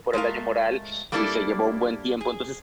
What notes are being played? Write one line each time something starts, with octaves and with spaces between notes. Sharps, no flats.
G#3 A3 A#4 F5
G3 A3 A#3 D4 E4 A4
G#4